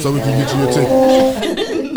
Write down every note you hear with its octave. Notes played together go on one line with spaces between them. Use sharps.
A2
B2
C4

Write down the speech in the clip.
so we can get you your ticket.